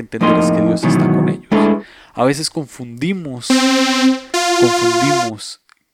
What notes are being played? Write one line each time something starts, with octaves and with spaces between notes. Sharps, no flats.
F2 A2 A#3 D#4 C6
G#2 B2 D#3 E3 F#3
G#3 A3 D4 E4 A4 B4
C4
F4